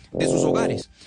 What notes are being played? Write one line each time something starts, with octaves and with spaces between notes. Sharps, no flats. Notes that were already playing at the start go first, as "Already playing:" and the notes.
F1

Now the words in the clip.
de sus hogares.